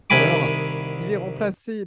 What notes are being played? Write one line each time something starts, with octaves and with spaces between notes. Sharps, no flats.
C2 D#3 E4 G#5 B5 D6